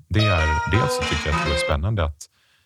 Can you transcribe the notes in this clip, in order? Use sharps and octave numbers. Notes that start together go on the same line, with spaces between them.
D#5
A#4
B3
A3
E3
C5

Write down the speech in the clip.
Det är dels så tycker jag att det vore spännande att